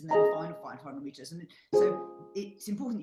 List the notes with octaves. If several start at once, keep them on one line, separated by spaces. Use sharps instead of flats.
G#4 D#5 A#5
F4 G#4 C5